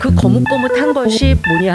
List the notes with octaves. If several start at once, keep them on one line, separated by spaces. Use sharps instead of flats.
F2
B2
A5
B4
A3
D#2
A5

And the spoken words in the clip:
그 거뭇거뭇한 것이 뭐냐